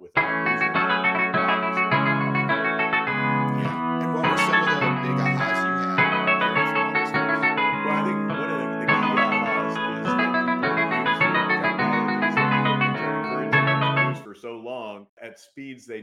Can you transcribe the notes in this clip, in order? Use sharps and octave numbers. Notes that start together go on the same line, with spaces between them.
E3 A3 C#4 E4 G#4
F#4
F#4
F#3 A3 C#4 F#4 A4
G#4 B4
F#4 A4
E4
F#4
F#3 A3 C#4 E4
E4 G#4
E4
F#4
C#3 E3 G#3 C#4 E4 G#4
E4 G#4
F#4
F#4
E3 A3 C#4 E4
F#4
F#4 A4
F#4 A4
C#3 E3 G#3 B3 G#4 B4
E3 B3
D#3 F#3 A3 C#4 G#4 B4
A4 C#5
A4 C#5
G#4 B4
C#3 F#3 B3 F#4 A4
E4 G#4
F#4
F#3 C#4 E4 G#4
D#3 F#3 A3 C#4 G#4 B4
B4 D#5
C#5 E5
B4 D#5
D#3 A3 C#4 A4 C#5
A4 C#5
F#4 A4
D#3 A3 C#4 F#4
E4
F#4 A4
G#4 B4
D#3 G#3 C#4
E3 A3 C#4
D#3 G#3 B3 A4 C#5
B4 D#5
C#5 E5
A4 C#5
E3 A3 C#4 A4 C#5
G#4 B4
F#3 B3
E4 G#4
E4
E4
E3 A3 C#4 F#4
E4 G#4
F#4 A4
G#4 B4
D#3 F#3 A3 C#4 A4 C#5
B4 D#5
F#4 A4
E4 G#4
D#3 G#3 B3 F#4
F#4
F#4
E4 G#4
C#3 G#3 B3 F#4 A4
G#4 B4
B4 D#5
F#4
D#3 A3 C#4 F#4
F#4
C#3 E3 A3 A4 C#5
C#5 E5
B4 D#5
A4 C#5